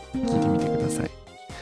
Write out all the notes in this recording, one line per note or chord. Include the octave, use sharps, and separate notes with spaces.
C4
A#3
D#3